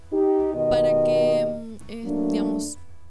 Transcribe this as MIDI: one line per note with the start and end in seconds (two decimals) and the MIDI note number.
0.13 0.53 63
0.13 0.53 67
0.54 1.58 47
0.54 1.58 51
0.54 1.58 67
0.54 1.58 75
2.05 2.68 54
2.05 2.68 57
2.05 2.68 58
2.05 2.68 62